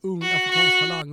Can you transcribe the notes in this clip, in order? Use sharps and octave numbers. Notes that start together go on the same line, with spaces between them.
F#4
F#4